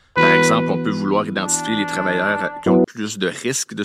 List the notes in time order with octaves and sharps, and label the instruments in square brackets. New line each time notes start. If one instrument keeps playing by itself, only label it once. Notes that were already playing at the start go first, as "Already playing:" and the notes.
[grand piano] E3 B3 F#4 [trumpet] B4
[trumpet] D4
[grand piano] F#3 B3 E4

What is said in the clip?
Par exemple, on peut vouloir identifier les travailleurs qui ont le plus de risques de